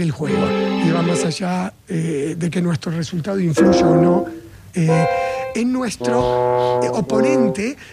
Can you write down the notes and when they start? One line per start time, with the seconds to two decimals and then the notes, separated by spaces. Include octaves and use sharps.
0.21 G3 C4 G#4 A4 E6
3.57 G#1 C4 E4 F4 A#4 D5
4.89 B4 C5 F5 G5
6.01 B2
7.08 C3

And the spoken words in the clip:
el juego. Y va más allá eh, de que nuestro resultado influya o no eh, en nuestro eh, oponente.